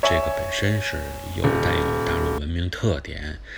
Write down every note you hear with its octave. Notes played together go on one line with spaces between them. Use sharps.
C#5 E5 G#5 C#6
D#1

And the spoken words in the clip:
这个本身是又带有大陆文明特点，